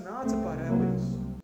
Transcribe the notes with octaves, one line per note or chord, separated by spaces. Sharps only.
C2 C3 A3 C4
F#3 A#3